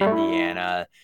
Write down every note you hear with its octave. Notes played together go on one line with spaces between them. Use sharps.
G3
A3
E4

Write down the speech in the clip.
Indiana,